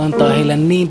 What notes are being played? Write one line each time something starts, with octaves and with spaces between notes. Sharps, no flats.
G3 A3 A#3